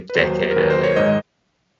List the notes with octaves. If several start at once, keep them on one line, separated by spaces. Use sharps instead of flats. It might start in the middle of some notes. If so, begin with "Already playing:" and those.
B4
D#2 D#3 F#3 C5
A#4
D#2 D#3 F#3 B4
C5
C#5
G#2 D#3 G#3 D#5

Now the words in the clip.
decade earlier.